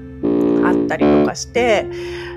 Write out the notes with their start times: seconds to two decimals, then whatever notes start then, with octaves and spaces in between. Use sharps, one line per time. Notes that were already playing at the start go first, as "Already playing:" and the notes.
0.23 A#1
1.01 D2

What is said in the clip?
あったりとかして